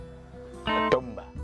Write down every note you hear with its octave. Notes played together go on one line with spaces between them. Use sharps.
F4
A3 D#4 A4 A5 C6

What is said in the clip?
domba.